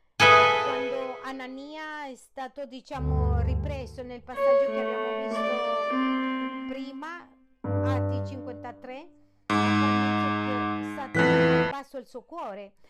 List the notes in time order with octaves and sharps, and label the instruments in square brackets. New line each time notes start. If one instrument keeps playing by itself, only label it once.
[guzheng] G#4 A4 B4 E5
[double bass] D2 G2
[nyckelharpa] C#5
A3
D5
C4
[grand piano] G2
[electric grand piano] G#2
[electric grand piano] F2 F#6 B6 [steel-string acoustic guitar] E3 A3 B3